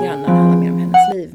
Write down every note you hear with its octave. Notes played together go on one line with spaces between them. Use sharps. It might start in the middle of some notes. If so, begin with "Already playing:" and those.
Already playing: G#4 G#5
F3 C4
F#5